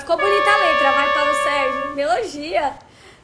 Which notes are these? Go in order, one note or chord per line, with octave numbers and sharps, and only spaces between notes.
C#5 D5